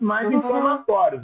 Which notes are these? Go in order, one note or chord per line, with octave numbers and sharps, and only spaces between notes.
G#3
D4
B3
C#4